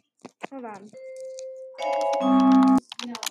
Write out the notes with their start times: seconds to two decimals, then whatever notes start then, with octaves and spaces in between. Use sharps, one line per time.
0.94 C5
1.78 C5 C#5 E5 F5 G#5 B5
2.20 G3 C4 E5 G#5 C#6 D#6